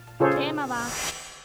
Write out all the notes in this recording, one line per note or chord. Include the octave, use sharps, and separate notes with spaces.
C#3 F4 G#4 A4 C5 C#5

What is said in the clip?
テーマは